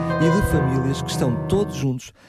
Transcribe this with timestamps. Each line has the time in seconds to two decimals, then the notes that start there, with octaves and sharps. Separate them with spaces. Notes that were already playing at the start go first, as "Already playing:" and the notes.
Already playing: E2 C3 E3 D#5
0.10 C5
0.21 B4
0.30 C5
0.50 F#1 E2 B2
1.11 E2 D#3 F#3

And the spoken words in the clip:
e de famílias que estão todos juntos,